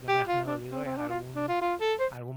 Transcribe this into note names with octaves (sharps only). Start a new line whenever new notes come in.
G4
F4
D4
C4
C4
D4
F4
D4
F4
F4
A4
C5